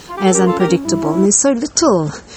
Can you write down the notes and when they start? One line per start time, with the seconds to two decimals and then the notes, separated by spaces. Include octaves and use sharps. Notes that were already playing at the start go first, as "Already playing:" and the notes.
0.08 F4
0.17 G4
0.25 A4
0.33 C#4 G4 A#4
0.47 C#4 F4 A4
0.59 G4 A#4
0.68 C#4
0.85 G2 E4
1.02 C#4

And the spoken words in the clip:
as unpredictable. And there's so little.